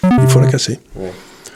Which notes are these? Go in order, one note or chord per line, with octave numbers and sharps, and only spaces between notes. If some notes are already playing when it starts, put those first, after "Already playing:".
F#3
B3
C3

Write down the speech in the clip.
il faut la casser.